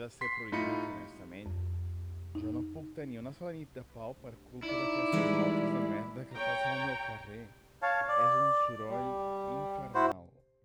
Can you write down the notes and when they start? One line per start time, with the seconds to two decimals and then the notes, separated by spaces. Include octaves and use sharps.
0.21 C6 B6 C7
0.52 A2 D#4 F4 B5 C#7
1.46 F2
2.35 D#4
4.64 D#4 E4 D5
5.12 E3 G3 G#3
6.35 C#5 G5 A#5
7.82 C#5 F5 A5
8.08 D5
8.89 G3
9.95 E4 F#4 C5